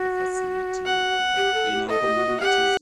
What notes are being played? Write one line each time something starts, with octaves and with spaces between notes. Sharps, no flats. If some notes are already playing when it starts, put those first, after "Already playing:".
Already playing: F#4
F#5
G4
A4
G4
A4 D#5
G4
F#4
F#4
G4 F#5